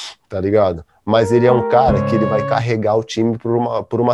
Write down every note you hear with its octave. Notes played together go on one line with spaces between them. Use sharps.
A#4
A3 G4
G#2 C#3 C#5